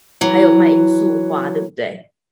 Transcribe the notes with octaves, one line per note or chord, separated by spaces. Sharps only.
E3 F#3